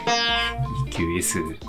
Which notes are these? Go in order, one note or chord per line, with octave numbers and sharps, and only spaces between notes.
A#3